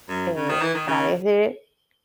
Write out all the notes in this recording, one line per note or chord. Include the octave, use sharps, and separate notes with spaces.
F#2
C#3
D#3
E3
D#3
C#3